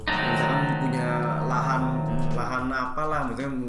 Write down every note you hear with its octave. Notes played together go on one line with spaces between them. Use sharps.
D#3 F3 F#3 A3 D#4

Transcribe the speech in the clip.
yang misalkan punya lahan lahan apalah misalkan Hmm.